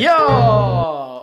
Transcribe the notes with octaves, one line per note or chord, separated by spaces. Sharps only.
A4
C2 B2 G3 A#4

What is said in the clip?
Ja!